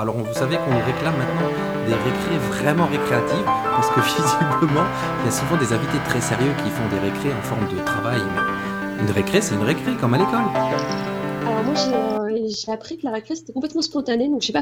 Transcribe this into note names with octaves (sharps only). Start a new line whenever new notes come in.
D5
E3 C5
E3 C5 E5
E2 D5 G5
E3
E3
E3
C5
D3 A4 D5
G3
D3
D2 C5
G3
G3
G3
D4
G2
G1 A4
A4
D4 C5
D4 C5
A2 G5 C6
A4 E6
A5 D6
A4
E6
D4 D6 G6
A4
A5 D6
D4
G6
C3 C6 E6
C2
C6 E6
C4
E3
C4
C2
C2 D6 G6
E3
C2
E3
C2
E3
D4
C2
D4
G3
C2
C3
G4
D4
D6 G6
D4
G3 G6
G4
D6 G6
G2
G3
D4
G3
G3
E3
D4
C3
A3
C3
A5
C3 G5 C6
C3 G5 C6
C3 E5 A5
D3 C5 E5
G3
G3
D3
D3
G3
C4 D5 G5
C4 D5 G5